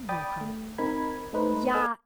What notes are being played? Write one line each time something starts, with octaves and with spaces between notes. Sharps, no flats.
D5 G5 B5 D#6 A6
A3
C4 D#4 A#4 B5 G#6
A3 D#4 B4 C5
A4 D#5 G#5 E6 F6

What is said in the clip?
духа. Я